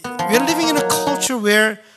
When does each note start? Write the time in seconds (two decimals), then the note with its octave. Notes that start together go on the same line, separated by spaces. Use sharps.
0.04 B3
0.19 F3
0.33 D#4
0.49 F3
0.63 A#3
0.77 F#3
0.91 D#4
1.07 F#3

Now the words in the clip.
we are living in a culture where